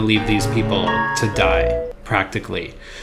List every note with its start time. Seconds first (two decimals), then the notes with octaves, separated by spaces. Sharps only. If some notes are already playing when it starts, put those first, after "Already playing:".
0.16 D#2 A#3 G5
0.39 A2 C#3
0.87 A#5 C#6 G#6 A#6
1.34 A#1 B4 E5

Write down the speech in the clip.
leave these people to die practically."